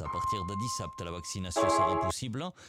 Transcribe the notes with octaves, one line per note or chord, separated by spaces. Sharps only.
C6
E4 G#4 C#5 C6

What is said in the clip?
A partir de dissabte la vaccinació serà possible